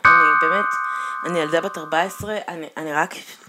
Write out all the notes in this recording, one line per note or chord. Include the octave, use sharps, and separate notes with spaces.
C6 D6 D#6 F#6 G6 C#7